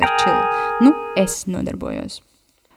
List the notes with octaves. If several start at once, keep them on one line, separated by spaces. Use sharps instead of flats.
G#4 A#4 G5 A#5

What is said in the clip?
ar čilu? Nu, es nodarbojos.